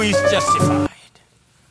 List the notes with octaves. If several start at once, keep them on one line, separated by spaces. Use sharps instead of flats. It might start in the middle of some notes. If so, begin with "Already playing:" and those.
Already playing: G2
C#5
D5
C#6
D6
G2 D3 F#3